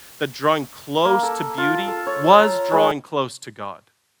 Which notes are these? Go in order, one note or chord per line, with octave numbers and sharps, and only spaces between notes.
A#3
A4
F4
A4
C#5
A#5
G#3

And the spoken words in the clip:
that drawing close to beauty was drawing close to God.